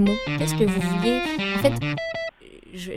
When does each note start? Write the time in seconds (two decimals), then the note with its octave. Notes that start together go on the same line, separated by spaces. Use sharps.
0.07 C5
0.27 D3
0.39 D#3
0.67 F#3
0.80 F3
1.02 F4
1.26 D#4
1.39 G3
1.61 A#2
1.82 D3
1.98 E5
2.15 E5